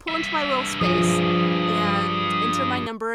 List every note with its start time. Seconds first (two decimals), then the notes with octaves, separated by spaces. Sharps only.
0.09 G2 E5
0.81 F3 G#4 D#6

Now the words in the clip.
pull into my little space and enter my number